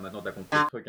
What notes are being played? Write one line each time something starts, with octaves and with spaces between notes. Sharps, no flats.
D3